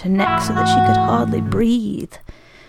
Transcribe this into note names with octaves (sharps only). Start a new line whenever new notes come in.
F#4
G#2 E3 A3 E4
F#4
G#2 E3 A3
C#3 F#3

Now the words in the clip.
her neck so that she could hardly breathe.